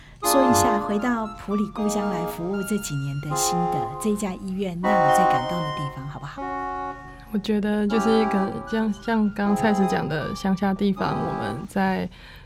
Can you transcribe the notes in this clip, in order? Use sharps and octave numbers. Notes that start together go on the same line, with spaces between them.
A#3 D4 F4 G#4 D#6
F6
E6
D6
A#3 D#4 G#4 D#6
F6
F6
C4 F4 G#4
C4 D#4 F#4 B5
C6
C6
C#4 F#4
C#4 E4 G4 F6
F#6
F6
C4 E4 G#4
D#6
D6
C#4 E4 G4 D#6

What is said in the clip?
说一下回到普里故乡来服务这几年的心得，这家医院让你最感动的地方，好不好？我觉得就是可能像像刚刚蔡司讲的乡下地方，我们在